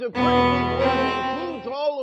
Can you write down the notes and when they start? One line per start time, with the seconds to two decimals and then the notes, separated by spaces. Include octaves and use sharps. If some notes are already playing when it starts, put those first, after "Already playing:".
0.14 E2 B2 B3
0.80 C4